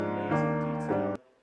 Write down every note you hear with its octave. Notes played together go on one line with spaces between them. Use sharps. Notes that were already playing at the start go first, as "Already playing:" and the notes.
Already playing: G#2 F3 G#3 D4
D#2 D#3 A#3 D4
G#2 G3 D4